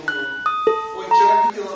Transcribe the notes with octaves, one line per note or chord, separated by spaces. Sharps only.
F#6
D#6
A4
A#5